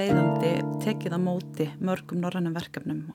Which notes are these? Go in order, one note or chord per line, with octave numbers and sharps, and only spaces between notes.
D3 A3 D4 E4 A#4 F5